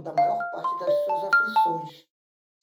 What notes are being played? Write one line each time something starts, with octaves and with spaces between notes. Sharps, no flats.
F5
F6
C6
D5
A5
F6
A5